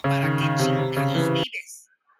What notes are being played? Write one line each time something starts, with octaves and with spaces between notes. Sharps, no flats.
C#3
D#3
D#3
C3
C3
C#3
E3